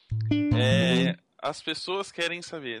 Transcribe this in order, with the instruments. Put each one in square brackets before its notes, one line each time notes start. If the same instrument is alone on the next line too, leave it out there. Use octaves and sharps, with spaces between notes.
[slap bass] A2
D4
A2
F3